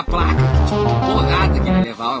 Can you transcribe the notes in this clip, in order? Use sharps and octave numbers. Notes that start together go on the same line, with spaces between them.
E1
D#2
C3
D2
G#3
A#2
C4
C#2
D2
C2
F#3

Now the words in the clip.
a placa, que tipo, que porrada que ele ia levar.